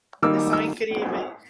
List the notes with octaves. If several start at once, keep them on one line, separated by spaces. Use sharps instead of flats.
D#3 G3 A#3 D#4 D6 E6
E6